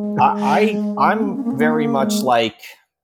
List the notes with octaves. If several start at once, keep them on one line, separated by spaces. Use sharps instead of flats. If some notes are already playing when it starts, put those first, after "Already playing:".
Already playing: G#3
G#3
A#3
C#4
A#3
C#4
A#3
C#4
A#3
G#3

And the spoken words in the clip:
I, I i'm very much like